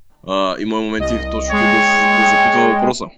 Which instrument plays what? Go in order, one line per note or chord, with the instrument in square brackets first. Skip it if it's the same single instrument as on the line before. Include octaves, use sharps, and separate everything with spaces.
[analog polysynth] C2 D#5
[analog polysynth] G#3 [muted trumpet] C#5 [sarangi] G5